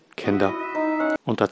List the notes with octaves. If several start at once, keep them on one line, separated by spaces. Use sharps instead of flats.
F#4 D#5
E5
D#5
E4
E5
D#4
C#4 F#5